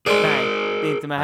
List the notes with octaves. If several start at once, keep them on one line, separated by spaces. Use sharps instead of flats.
G#3 G#4 A#4 D5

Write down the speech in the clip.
Nej, det är inte med Nej.